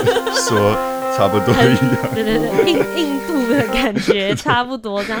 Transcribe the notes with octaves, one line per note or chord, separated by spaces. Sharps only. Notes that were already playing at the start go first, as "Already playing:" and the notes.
Already playing: C4
F4
C4
C4
A#4
D#3
F3
G3 G4
A#4
A#4
C4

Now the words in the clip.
说差不多一样。对 对对，硬硬度的感觉差不多这样。